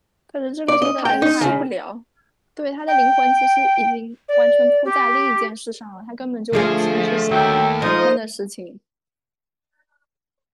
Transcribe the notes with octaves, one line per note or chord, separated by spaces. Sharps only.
D5
D#5
G5
D#4
C#3
G5
D5
G4
D2 F3 G#3 A3 F4
D#2 F#3 E5 G5
F3 D#4 C5 D#5